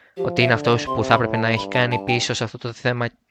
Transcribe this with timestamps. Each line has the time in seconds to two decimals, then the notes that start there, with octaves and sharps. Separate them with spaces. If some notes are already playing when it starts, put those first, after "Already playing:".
0.17 F3 G4
0.40 E5
0.52 D3
0.64 D5
0.87 C3 C6
1.10 B5
1.22 A2
1.33 A5
1.56 G2 B5
1.74 A5
1.91 A5
2.08 G5